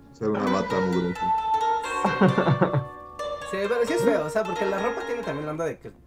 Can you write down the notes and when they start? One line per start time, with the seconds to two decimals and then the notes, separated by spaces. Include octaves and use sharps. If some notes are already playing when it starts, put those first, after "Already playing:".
Already playing: C#4
0.47 B4
0.70 A#4
0.93 B4
1.15 A4
1.38 A4
1.54 A4
1.61 A#4
1.83 B3 D4 F#4 C5
2.06 C5
2.28 D5
3.19 D5
3.41 C#5
3.64 C5
3.87 A#4
4.45 A4
4.55 C#4 F4 G#4 A#4
4.78 A#4
5.00 A#4
5.23 C5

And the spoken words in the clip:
Ser una bata mugrosa. Sí. pero sí es feo, o sea, porque la ropa tiene también la onda de que